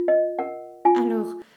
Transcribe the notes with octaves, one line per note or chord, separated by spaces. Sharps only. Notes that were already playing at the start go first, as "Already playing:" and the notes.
Already playing: F4
D#5
A#4 F#5
F4 G#5